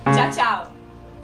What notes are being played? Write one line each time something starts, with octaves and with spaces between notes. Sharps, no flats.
C#3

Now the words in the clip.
Tchau, tchau.